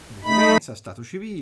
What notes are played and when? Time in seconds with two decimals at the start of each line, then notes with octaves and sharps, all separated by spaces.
0.24 A3 D#4 B5